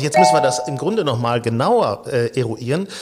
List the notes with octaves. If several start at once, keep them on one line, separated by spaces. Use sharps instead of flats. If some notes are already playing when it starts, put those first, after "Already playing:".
D#5 F#5 A5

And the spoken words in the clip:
Jetzt müssen wir das im Grunde noch mal genauer äh, eruieren,